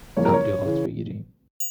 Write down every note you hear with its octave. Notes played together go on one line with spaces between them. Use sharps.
F2 C#3 E3 G3 A#3 C#5
A#4
C#5
C#3 E3